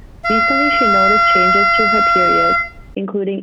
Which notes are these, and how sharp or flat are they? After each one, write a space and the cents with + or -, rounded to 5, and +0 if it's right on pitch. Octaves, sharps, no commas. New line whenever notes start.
F5 -35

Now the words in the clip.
Recently, she noticed changes to her periods, including